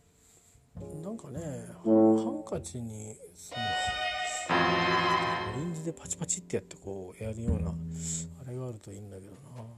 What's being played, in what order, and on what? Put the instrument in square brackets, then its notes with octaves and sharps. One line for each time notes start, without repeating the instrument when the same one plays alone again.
[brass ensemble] A2
[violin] D#5 F#5
[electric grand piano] A1 F2 F4 [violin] F#4 C6
[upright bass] E2